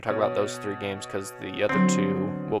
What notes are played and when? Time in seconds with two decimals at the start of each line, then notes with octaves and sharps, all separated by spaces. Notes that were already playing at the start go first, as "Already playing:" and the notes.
0.07 B2 C#5
1.69 D3 F#3 C4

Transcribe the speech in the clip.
to talk about those three games because the other two will